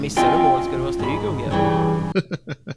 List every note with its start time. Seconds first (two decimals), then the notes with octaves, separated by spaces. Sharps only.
0.17 C4 C#4 F4 D#5 F5 G5
0.99 G#2 B5
1.51 G2 C#3 E3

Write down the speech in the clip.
missar du mål ska du ha stryk ungjävel.